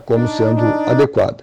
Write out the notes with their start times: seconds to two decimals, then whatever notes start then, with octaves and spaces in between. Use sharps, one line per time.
0.14 D4 D#4
0.56 D4